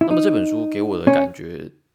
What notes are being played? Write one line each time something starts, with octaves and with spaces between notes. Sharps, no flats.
E4
D#4
C#4